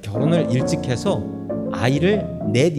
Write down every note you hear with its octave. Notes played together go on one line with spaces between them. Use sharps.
A2 E3 A3 C4 D#5
E5
D5
C5
F2 D3 F3 A#3 C#5
G#2 F3 A3 C#4
A1 A2 F3 A3 C#4 D5
C5
C#5
E1 E2 C#3 F3 C5
E5
D#5
A1 G#2 D#3 F#3 E5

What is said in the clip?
결혼을 일찍 해서 아이를 넷